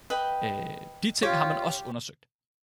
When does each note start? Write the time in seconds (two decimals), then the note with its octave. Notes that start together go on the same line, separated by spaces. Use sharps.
0.10 B4 D#5 G5
1.23 F4 G4 C#5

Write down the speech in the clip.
Øh, de ting har man også undersøgt,